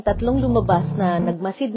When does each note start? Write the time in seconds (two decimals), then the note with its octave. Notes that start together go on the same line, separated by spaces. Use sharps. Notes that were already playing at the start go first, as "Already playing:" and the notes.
0.08 D#1 F2
0.30 C2 A#2
0.70 A2 D3 F3
1.00 F#3
1.18 E3 F#3 G3 A#3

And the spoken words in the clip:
tatlong lumabas na nagmasid